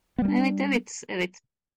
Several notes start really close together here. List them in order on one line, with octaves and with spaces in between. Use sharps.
B3 G3 A#3 D4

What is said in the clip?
Evet, evet, evet.